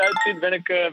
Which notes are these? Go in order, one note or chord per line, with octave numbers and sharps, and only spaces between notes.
A5 E6 F6 A#6 C7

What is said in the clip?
uitziet, ben ik, eh,